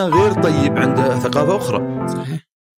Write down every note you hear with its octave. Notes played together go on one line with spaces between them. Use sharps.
B5
A2 A5
E3 G3 B3
A2
E3 G3 B3
B2 A5
B3
B2 C5
B3
C3
F3 A3